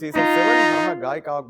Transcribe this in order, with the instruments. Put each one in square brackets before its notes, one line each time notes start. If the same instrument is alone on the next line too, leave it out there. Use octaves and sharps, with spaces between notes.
[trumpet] D#4 [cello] F4 [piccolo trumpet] A#5